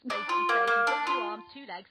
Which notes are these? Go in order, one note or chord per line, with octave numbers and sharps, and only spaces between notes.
D4
F4
A#3
A#3
D4
F4